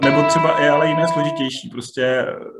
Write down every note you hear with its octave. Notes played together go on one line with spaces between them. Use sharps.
E4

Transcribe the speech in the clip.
Nebo třeba je ale jiné složitější, prostě